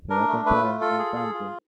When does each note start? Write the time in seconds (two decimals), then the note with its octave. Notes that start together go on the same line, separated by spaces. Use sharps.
0.10 D4 A#4
0.28 A3
0.45 A3 B4
0.63 F4
0.81 F4 A4
0.99 G#4
1.16 G#4
1.34 F4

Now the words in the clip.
se haya comprado un cantante